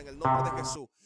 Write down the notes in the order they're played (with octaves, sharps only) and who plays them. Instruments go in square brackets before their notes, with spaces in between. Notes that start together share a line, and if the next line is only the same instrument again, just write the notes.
[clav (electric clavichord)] C3